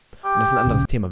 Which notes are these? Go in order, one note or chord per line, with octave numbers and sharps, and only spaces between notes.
G4
D#1 A#1 C#3